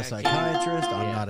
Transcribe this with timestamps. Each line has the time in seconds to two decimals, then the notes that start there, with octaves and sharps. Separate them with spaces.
0.25 F4 A5
0.54 F4
0.82 F4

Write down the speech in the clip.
I psychiatrist. I'm yeah, not